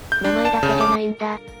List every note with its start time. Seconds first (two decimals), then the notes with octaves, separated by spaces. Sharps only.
0.12 G6
0.24 D4
0.45 A5
0.63 C#3
0.81 D6